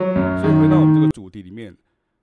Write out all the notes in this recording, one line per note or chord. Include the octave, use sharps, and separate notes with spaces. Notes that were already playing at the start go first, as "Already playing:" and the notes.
Already playing: F#3
F#2
D#3
D#3